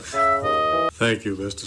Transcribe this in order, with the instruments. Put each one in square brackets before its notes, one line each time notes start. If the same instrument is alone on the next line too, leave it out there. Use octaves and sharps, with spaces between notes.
[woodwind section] C#3 E5
D#2 D#5
E3